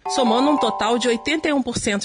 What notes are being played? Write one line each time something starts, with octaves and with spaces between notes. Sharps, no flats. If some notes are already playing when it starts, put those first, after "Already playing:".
G4 F#5 A5
F#5 A5
D5 G5 B5
A5 C6
D5 A5 C6
G5 B5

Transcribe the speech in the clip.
somando um total de 81%